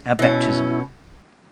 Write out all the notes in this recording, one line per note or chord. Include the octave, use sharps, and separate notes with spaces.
B2 C#4 E4